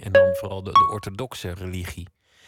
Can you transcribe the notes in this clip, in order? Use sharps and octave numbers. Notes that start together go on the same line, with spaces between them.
C#5
C#6